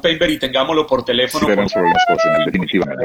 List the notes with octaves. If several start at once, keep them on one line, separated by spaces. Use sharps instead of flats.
E5
A5
F#5
F5
E5